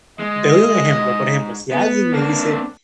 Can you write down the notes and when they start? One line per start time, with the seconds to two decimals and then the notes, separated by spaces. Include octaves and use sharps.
0.19 G#3 D#5
0.96 G#2
1.71 B3
2.13 A#3 C4 D4